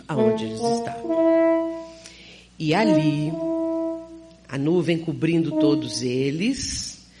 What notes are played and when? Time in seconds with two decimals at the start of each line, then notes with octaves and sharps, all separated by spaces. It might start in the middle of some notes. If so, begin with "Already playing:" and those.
0.15 A3
0.60 A#3
1.05 E4
2.83 D#4
3.28 E4
5.51 D#4